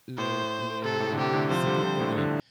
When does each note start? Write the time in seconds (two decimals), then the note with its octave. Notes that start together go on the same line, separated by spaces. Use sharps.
0.17 A2 C5
0.84 C3 A4
1.00 A2
1.13 D3
1.18 C3 G4
1.33 A2 D3
1.50 C3 F3 C5
1.67 D3 G3
1.83 C3 F3
2.00 A2 D3
2.16 A2 D3